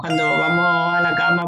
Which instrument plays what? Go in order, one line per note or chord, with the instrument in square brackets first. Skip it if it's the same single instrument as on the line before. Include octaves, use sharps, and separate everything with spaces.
[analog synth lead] F5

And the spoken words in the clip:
cuando vamos a la cama